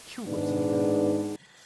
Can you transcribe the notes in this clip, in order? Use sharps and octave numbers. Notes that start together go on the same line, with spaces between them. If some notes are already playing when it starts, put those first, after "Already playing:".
G#2 D#3 G#3 B3 D4